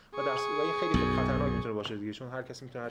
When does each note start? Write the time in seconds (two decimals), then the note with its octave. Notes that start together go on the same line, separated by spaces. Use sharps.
0.15 G#4 C#6
0.94 B1 F#2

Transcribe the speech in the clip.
و درس و این خیلی خوب خطرناک می‌تونه باشه دیگه چون هر کسی می‌تونه هر